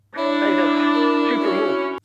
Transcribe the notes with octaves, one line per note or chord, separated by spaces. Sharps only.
D4 E4 C#5
A#4
C#4 F#4